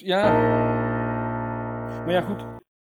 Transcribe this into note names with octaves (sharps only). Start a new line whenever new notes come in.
A#1 D#4 A#4 D#5 A5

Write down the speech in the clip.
Ja. Maar ja, goed.